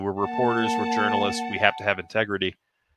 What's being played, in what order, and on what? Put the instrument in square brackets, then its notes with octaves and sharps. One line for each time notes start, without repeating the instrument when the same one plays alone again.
[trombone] A#3 [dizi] F#5 [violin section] A5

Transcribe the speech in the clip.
We're reporters. We're journalists. We have to have integrity.